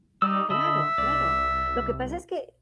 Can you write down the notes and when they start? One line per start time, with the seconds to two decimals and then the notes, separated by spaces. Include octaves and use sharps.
0.22 G3 D#4 D5 E6
0.50 D3 D#5 E5 A5 B5
0.98 C2 D5